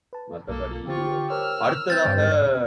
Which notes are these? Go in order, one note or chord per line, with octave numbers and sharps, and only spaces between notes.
B4 A5
B1 A#3 A4
D3 F4 G4 C5 C#6 A6
A#4 C5 C#5 E6 F6
C4 G6 A6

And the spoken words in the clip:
மத்தபடி ஓகே அடுத்ததாக